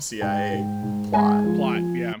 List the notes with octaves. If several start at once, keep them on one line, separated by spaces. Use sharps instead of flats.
G#2 G5
G#2
G#2
G#3 G#5
F3
F3